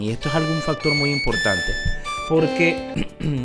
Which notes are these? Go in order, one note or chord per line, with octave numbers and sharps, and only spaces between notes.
D5
C#7
A6
D6
C4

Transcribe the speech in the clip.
Y esto es algún factor muy importante, porque